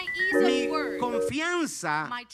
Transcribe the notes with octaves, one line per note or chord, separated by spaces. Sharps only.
B6
A#6
D4 F#4 A#4 C#5 A6
A#4 C#5